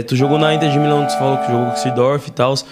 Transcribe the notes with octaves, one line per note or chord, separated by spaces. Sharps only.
A3 A4 D5 F#5 G5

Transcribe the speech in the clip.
tu jogou na Inter de Milão, tu falou que jogou com o Sidorf e tal.